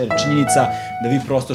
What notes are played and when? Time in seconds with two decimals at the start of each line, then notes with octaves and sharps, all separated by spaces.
0.10 A2 E3 E5
0.47 F#5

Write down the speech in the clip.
jer činjenica da vi prosto